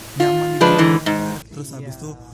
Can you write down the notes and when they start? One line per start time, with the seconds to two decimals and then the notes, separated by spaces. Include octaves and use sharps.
0.20 F4
0.61 F3 G#3 D4 B4
0.78 G#2 D3 E3
1.06 G#2